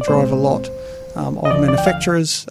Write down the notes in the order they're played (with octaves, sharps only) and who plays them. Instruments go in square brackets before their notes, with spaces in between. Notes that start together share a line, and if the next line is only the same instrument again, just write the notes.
[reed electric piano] D5
A#2 G#3 C4 C5
D#5
D2 D3 F3 D5
D5
G5
F5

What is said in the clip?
drive a lot um, of manufacturers